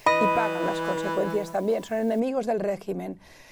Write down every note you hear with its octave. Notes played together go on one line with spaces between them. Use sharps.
E3 D#5 B5